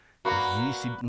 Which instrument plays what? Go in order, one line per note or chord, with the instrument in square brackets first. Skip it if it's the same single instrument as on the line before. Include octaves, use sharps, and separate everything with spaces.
[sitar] A#3 F#4 [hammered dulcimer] B4 D5 F#5